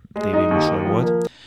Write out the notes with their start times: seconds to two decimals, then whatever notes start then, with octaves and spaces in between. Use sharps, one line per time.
0.16 G#3
0.33 D#4
0.51 D#2
0.68 D#3
0.85 F3
1.03 A#3